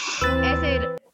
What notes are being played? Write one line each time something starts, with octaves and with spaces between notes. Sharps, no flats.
D#2 E3 C4 B4 E6 A6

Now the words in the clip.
Ezért